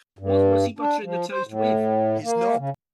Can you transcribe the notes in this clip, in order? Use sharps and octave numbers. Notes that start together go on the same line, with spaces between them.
G2
D4
F3
C5
A2
A#3
C#3